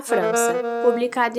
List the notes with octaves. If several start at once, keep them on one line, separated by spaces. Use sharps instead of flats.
A#3
A3
A#3
B3
A#3